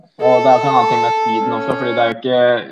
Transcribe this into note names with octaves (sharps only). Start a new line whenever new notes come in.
A4
C#4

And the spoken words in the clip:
Og det er også en annen ting med tiden også, fordi det er jo ikke